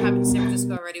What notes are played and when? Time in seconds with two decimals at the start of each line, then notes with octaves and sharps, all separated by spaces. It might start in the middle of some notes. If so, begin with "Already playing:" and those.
Already playing: B2 G3 A#4
0.25 B2 G3